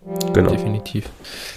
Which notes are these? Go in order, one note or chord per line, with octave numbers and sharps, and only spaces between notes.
F3 G3